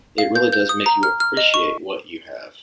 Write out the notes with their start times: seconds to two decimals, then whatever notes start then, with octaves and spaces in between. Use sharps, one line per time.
0.18 F5
0.36 G6
0.52 G6
0.69 D#6
0.86 A#5
1.03 F6
1.20 F6
1.37 D#5
1.54 C#6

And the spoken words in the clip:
It really does make you appreciate what you have.